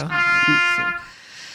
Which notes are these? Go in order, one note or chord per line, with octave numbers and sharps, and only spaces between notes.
F4